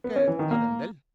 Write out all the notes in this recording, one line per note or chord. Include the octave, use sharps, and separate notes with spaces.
B3
C#4
E3
D#3
A#3